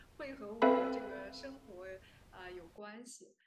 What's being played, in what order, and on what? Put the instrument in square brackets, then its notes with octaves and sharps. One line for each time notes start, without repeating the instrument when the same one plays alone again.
[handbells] C4 A4 B4 E5 F5 B5